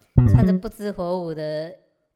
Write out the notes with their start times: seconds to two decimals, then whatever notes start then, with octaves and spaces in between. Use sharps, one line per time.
0.18 B2
0.26 G2
0.34 B2
0.42 F#3